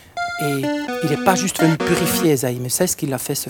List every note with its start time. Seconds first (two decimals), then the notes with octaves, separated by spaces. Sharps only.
0.17 F5
0.63 D4
0.88 B3
1.59 D4 D#4 F5
1.80 F#3 A#3 B3